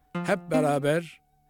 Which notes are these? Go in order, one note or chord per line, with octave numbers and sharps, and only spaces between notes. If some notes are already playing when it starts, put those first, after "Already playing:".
F3
C4